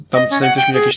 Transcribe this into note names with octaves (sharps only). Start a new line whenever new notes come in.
D#5
C#4
F#5
G5
G#4